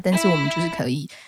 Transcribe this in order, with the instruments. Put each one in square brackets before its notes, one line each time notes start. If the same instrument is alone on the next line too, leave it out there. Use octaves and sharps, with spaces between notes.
[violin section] E4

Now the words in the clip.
但是我们就是可以。